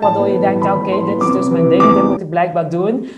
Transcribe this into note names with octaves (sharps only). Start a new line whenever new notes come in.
A2 A5
B3
E3
A2
E3 B5
E3
A2 C6
B3
C3 D6
C3
E3
C3
E2 D6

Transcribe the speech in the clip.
Waardoor je denkt, oké, dit is dus mijn ding, dit moet ik blijkbaar doen.